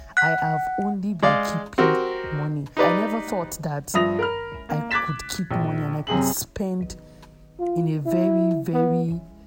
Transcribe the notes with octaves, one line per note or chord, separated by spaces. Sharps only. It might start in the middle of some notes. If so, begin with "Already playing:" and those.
F#5 F#6 B6
G#3 D5 F5
C4 F#4 G4 A#4
D#4 G4 B4 D5
G2 F3 E5 D#6 A#6 F7
A#4 B5 F6
A#3
D6 F#6 G#6 A6 B6 E7
A#1
F#2 C3 G#4 F#7
F4
E4
B3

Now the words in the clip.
I have only been keeping money. I never thought that I could keep money and I could spend in a very, very